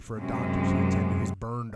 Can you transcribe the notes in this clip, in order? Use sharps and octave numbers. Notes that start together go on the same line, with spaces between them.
F#2 C3 G#3